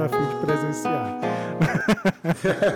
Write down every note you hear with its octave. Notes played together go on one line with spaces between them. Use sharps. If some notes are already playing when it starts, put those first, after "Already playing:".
Already playing: B2 A#3
G#4
D#4
B3
A#2 F3 G#3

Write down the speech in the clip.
afim de presenciar.